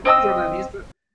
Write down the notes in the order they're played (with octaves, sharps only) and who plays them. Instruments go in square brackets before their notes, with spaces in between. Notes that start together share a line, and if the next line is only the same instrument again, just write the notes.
[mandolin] C4 D#5 A5 E6